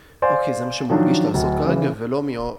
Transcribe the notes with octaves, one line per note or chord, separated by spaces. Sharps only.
C5 D5 F5 G#5 C6
D#3 F3 F#3 D4
D1
C#3 E3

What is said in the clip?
אוקיי, זה מה שמרגיש לעשות כרגע, ולא מי...